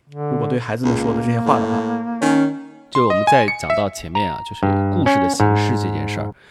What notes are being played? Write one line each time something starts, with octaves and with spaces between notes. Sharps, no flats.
D3
C#2 A#3
A2
D#3 C#4
C6
D#5
G#5
C#7
E5
A#5
G2
C#4
G#2